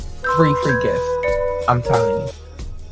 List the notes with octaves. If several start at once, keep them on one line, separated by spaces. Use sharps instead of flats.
B4 C6 E6 G6
G6 G#6
D5 C#7
A#4 C#5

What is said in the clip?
three free gifts. I'm telling you.